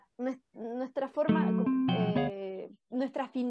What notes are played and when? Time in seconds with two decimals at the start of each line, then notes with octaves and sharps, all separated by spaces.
1.29 F#3 A3
1.66 C4
1.88 B1 F3 F#3 F#4 G5
2.15 D2 B3 G#4 C#5 F5 F#5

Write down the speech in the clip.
nuestra forma, eh, nuestra